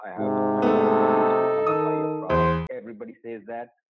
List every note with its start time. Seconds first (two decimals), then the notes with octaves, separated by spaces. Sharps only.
0.18 G#2 C3
0.62 A3 B3 D#4 A4
1.67 D#3 D#6
2.30 E2 C5